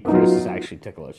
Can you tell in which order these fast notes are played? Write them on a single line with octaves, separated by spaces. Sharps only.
B3 D#4 F#3 F4